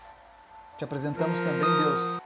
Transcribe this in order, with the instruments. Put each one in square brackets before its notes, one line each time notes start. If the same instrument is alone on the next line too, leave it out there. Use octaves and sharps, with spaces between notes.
[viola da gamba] F3 [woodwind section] A#4
[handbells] D#6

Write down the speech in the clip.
Te apresentamos também, Deus,